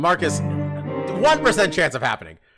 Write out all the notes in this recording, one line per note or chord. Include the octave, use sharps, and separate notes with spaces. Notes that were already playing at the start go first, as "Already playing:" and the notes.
G2 D3 F3
D4
D#3 C4 C#4 G4
D#4 A#4